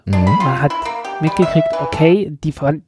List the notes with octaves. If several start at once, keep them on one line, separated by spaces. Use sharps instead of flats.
D4
B5
F4
E4
A#3
G4
G3
E5
E3
A4